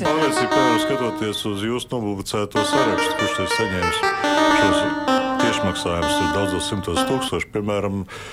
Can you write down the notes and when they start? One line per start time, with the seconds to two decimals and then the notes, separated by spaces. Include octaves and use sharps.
0.05 D#4
0.21 D#4
0.37 F#4
0.51 D#4
2.56 D4
2.72 D4
2.77 D#4
2.98 A#4
3.19 D5
3.51 A#4
3.82 A4
4.03 G4
4.24 D4
4.37 D#4
4.51 D4
5.08 C4
5.39 D4
6.02 D4
6.97 C4